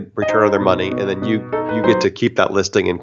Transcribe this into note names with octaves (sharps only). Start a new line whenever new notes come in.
D#5
D#4 C5
B2
B2
B2
D#4 A4
B4
F#3 C5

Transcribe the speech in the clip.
good return on their money, and then you you get to keep that listing and